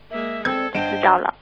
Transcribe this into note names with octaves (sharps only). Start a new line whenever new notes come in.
G#3 A#3 E5
C4 A4 C5 D5 E6 G#6
G2 C5 D#5 F#5 G5 D7 E7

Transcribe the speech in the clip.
知道了。